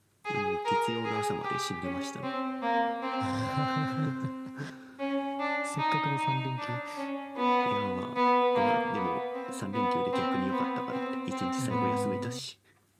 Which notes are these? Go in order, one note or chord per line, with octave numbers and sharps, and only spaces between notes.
G#4
A#4
G#4
G4
C#4
C4
A#3
C4
C4
C#4
D4
D#4
D#4
D4
C#4
B3
B3
A#3
B3
C4
B3
C4
B3
C4
C4
B3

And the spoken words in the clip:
でも月曜の朝まで死んでましたね。せっかくの3連休。いやま あ、まあ、でも3連休で逆に良かったからって。1日最後休めたし